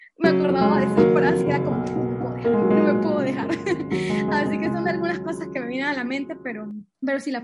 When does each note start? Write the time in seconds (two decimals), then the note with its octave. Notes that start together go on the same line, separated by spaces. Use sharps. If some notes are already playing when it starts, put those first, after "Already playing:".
0.24 C#3 F#3
0.49 F2
0.61 G#3
0.74 F#1
0.97 D#3 F#3 A#3
1.23 F2
1.46 F#1
1.71 B1
1.96 B2
2.20 B2
2.44 B1 A#3
2.54 G#3
2.62 F#3
2.68 A#2 G#3
2.93 A#2
3.18 C#3
3.42 F#2
3.67 G#1
3.91 D#2 F#3
4.10 G#3
4.17 C#3
4.28 G#3
4.40 C#3
4.46 G#3
4.65 C#2 G#3
4.84 F#3